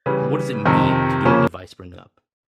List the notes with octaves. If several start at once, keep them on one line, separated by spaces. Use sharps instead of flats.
C#3 E3 G3
F2 C3 D#3
C#3 F3 A#3 C#4